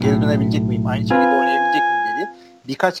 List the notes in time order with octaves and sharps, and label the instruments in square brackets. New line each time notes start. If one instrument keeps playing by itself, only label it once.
[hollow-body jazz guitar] B1 A2
[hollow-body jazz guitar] C4 F4 B4 [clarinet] G#5